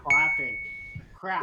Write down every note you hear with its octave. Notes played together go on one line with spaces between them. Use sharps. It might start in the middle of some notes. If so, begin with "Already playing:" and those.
C#7